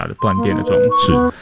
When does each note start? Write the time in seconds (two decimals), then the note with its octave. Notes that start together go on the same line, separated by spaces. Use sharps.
0.20 C6
0.37 A#3
0.49 D#4
0.65 B4
0.90 C#6
1.11 B3